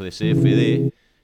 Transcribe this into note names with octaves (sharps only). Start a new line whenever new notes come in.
E3
C#3
C3